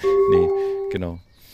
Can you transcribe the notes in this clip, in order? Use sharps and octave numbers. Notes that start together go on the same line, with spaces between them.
G4
G5